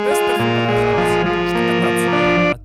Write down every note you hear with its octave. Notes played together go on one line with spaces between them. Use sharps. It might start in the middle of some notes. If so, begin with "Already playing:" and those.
Already playing: G#3
F4
A#2
G#3
F3
F3
A#3
F3
D4